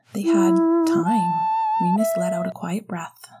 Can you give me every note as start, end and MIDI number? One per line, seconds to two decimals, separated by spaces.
0.24 1.02 64
1.05 1.96 81
1.98 2.48 76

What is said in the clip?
They had time. Remus let out a quiet breath.